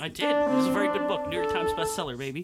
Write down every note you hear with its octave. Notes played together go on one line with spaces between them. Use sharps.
D4
C4
D4
A4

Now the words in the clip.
I did. This is a very good book. New York Times bestseller, baby.